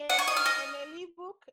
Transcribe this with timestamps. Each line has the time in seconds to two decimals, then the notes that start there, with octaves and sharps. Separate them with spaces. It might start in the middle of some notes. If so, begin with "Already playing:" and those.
0.10 F#5
0.19 C#6
0.28 D#5
0.37 F6
0.46 D#5